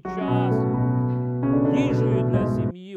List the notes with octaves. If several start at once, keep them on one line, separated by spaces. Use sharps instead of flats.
F#3 F#4
C#4
B2 B3
A2 A3
B2 B3
C#3 C#4
D3 D4
D3 D4
B2 B3
B2 B3
A2 A3
G#2 G#3